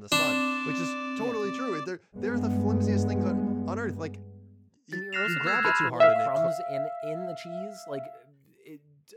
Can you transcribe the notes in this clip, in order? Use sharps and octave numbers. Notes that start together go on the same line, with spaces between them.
C4 D4 D5 D6 E7
G2 G#3 B3
A6
F6 F#6 A#6 C7 E7 F7
E6 F#6 G#6 A6 C7 E7
A5 B5 C6 F6 F#6 G#6
E5 F5